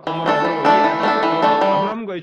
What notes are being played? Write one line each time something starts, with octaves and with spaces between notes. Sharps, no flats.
E3
A3 D4 A4
E3
A3 D4 A4
E3
A3 D4 A4
E3
A3 D4 A4
G3